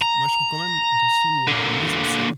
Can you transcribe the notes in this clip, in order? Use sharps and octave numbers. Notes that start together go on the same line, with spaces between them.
A#5
D3 A#3